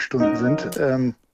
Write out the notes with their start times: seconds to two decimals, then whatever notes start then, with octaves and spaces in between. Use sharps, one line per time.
0.19 F#3 C#4 D#4 F#4 A#4 D#5
0.57 C#3 F3